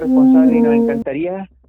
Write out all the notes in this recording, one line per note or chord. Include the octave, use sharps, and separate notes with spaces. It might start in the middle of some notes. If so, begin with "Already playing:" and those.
C4
C4
A#3